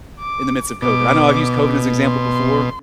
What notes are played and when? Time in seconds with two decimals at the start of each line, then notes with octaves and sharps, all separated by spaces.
0.19 D6
0.82 B2 D6
2.04 C6